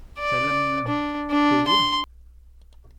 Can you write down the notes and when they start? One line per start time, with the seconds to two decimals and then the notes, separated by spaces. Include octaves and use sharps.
0.19 D5
0.88 D4
1.31 D4
1.67 C6